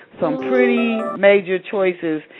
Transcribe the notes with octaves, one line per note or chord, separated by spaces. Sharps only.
C4
G4
G4
E5
D5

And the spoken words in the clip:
some pretty major choices